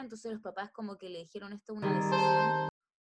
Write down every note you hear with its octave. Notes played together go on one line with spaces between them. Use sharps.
D#3 G3 C4 G#4
C5 A5